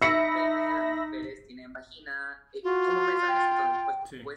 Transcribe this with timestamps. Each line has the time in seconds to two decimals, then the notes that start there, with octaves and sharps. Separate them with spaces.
0.02 D#4 E5 B5 E6 A#6 C#7
2.63 F4 F#4
3.28 G5